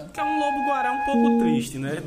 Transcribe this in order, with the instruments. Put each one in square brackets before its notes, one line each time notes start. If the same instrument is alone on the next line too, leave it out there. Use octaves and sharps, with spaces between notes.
[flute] G#5
[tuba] A#3